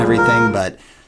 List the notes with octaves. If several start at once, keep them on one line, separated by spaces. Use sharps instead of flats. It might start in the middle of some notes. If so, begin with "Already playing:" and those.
Already playing: C2 A#2 F3 G#3
A#4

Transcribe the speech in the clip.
everything, but